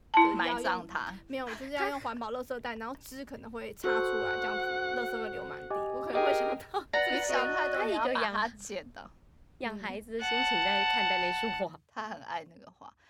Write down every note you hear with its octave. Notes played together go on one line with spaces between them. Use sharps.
E4 A5
F#4 A4 C5 F#5
G4 D#5 G#5
G4 G#4 A#4 D#5 G5
B4 D5 F#5 A#5
F#4 D#5
F#5 A5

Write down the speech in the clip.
着要埋葬它，没有，就是要用环保垃圾袋，然后枝可能会插出来，这样子垃圾会流满地。我可能会想到这些，你想太多，你要把它剪的。养孩子的心情在看待那束花， 他很爱那个花。